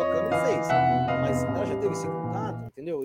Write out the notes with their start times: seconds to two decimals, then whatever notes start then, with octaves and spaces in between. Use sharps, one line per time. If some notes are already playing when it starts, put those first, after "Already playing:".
Already playing: F2 C#5 D#5
0.13 E3
0.31 E3 D#5 F5
0.51 E3
0.69 F1 E5 F#5
0.89 B2
1.08 F1 D#5 F5
1.27 E2
1.46 A1
1.66 G3
1.85 E3
2.04 E3
2.23 A#1
2.42 A#1